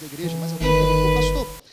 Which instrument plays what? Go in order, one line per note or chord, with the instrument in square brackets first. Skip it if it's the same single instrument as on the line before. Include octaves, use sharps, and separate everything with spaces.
[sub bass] E3
[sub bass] G1 [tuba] D#3 [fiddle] B4